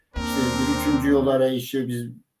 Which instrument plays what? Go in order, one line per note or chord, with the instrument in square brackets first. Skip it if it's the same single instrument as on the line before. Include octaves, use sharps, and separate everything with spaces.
[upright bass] D#2 [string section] C4 D4 [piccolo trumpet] A#4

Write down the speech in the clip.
İşte bir üçüncü yol arayışı biz